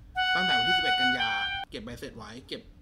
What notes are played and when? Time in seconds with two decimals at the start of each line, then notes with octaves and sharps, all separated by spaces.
0.16 F#5
1.19 G5